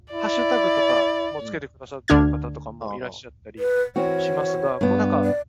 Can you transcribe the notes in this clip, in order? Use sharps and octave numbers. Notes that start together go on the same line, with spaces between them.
E4 D5
D2 D3 D4 F6 G#6
B4
E3 C4 F#4 C#5
G2 B3
D5